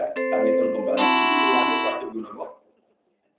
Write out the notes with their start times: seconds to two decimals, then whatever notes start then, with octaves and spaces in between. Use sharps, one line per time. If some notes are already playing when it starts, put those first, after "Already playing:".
0.16 C4 A4 C5
0.97 C4 E4 F#4 A5 C6